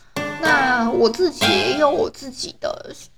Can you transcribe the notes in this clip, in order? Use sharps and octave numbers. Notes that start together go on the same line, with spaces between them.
D4
A#3 B3 E4
E5 F5 G5 G#5